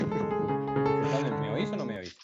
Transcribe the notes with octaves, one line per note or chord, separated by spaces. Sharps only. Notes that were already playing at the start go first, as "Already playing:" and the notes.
Already playing: G#3
A4
G#3
G#4
C#3 G#4
G#4
C#3
A4
D3
D3
G#3